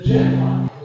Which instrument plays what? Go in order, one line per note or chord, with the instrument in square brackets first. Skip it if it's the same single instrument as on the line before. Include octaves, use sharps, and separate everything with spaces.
[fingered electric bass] C3 F#3 C4